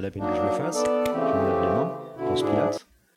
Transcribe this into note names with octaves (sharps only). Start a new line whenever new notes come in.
F#3 A#3 D4 D#4
D#4
B3 A4 D5
C#3 E3 A3 C4 G4
B2 D3 E4
G#2 D4 E4 G#4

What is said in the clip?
la peine que je le fasse, je m'en lave les mains, Ponce Pilate,